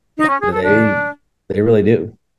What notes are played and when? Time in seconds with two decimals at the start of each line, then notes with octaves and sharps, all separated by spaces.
0.17 D#4
0.28 C#4
0.40 G#4
0.51 A4
0.63 D4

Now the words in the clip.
Yeah, they they really do.